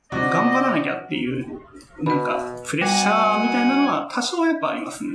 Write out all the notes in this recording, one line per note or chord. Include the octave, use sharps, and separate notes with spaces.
C3 F3 F#4 D5 D#5
B2 B4 B5
B2 G3 F#5 G#5 D6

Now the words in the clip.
頑張らなきゃっていう、なんか、プレッシャーみたいなのは多少やっぱありますね。